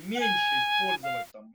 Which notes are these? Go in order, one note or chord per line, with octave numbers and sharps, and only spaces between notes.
F#5
G#5
F5